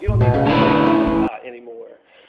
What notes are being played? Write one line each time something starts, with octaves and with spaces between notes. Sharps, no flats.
A2
B2
C#3
D3 A3 C#4 E4 G#4 B4
E3
D3
E3
E3